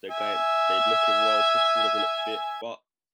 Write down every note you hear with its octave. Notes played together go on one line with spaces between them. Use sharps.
E5 G#5